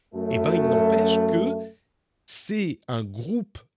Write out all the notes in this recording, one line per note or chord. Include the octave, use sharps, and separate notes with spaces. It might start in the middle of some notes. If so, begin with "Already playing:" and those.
F#2 A3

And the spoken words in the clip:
eh ben, il n'empêche que c'est un groupe,